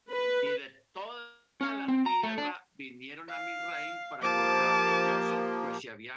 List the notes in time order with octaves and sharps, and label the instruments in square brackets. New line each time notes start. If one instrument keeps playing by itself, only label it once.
[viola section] B4
[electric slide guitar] C#4
C4
A#5
A3
D4
[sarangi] F5
[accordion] F3 A#3 [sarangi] G4 [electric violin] A5 D6